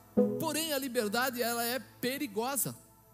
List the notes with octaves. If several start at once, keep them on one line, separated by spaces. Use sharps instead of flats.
B2 G#3 B3